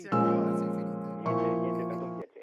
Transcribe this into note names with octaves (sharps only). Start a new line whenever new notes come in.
A#2 F3 G#3 C#4 E6
A#2 F3 A#3 E4 C#6